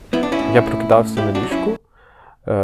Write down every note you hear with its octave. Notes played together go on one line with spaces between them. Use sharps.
B3 E4
D4
C#4 E4
A2
A2
A2
G2 E4 G4
D4 F#4
F#3
C#4 E4